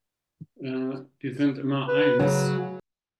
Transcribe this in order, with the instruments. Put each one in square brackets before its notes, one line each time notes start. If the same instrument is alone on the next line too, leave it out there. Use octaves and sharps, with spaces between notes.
[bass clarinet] B4
[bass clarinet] C#3 [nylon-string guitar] F#3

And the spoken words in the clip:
äh, die sind immer eins.